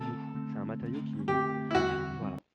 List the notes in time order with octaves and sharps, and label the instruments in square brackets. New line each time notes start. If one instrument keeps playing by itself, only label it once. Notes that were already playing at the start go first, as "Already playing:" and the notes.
Already playing: [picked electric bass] D3 A3 C4 [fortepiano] A4
[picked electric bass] D3 A3 C4
D3 A3 C4
[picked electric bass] D3 A3 C4 [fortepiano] G4
[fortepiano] E4
[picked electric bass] E2 D3 G3 C4 [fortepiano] F#4
[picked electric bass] D3 G3 C4